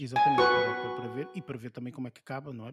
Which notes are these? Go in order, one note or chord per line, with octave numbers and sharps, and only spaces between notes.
G#5
F#4 B4 C#6